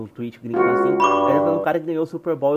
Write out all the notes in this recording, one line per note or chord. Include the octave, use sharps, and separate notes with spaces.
C#2 F4 F#4
G2 B5 C#6 D6